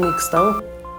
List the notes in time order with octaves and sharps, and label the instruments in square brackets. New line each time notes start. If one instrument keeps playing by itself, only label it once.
[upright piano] E6
D6